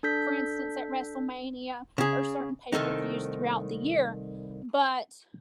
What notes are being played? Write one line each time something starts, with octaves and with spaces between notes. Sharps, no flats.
D4 A4 G6 B6
C#3 G#4
C2 D#3 A3 D#4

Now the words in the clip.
for instance, at WrestleMania or certain pay per views throughout the year. But